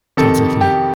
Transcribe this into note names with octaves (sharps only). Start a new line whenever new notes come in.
F2 C3 D#3 A4
G4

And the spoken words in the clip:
tatsächlich.